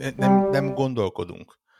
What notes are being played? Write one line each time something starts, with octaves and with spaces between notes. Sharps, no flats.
G3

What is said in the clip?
nem, nem gondolkodunk.